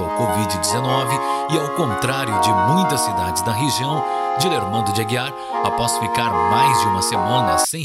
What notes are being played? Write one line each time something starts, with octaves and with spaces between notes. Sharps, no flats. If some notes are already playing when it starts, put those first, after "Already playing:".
Already playing: G#3 D#4 G#4
D#5
F#5
G#5
C#4 F4 G#4 A#5
C#6
A#5
C6
C#4 F4 G#4 G#5
F#5
A#3 D#4 F#4 F5
F#5
F5
A#3 D#4 F#4 A#4
C4 F4 G#4
C4 F4 G#4
A#3 F4 G#4 A#4
G#4
G#4
A#4
A#3 F4 G#4
A#4
A#4
C4 D#4 F#4 G#4
A#4
C#5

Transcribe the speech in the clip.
ao Covid-19 e ao contrário de muitas cidades da região, Dilermando de Aguiar, após ficar mais de uma semana sem